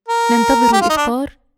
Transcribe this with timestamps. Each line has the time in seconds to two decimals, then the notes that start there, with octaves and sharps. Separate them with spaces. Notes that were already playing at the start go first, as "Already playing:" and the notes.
0.08 A#4
0.73 G4
0.81 F4
0.89 D#4
0.97 D4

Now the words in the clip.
ننتظر الإفطار؟